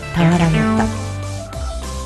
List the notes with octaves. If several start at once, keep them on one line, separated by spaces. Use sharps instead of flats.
D3
E3
F3
A3